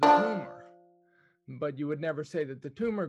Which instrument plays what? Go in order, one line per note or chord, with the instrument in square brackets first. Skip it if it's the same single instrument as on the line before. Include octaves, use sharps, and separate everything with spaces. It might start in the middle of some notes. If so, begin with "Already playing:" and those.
[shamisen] F3 D4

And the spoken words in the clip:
the tumor. But you would never say that the tumor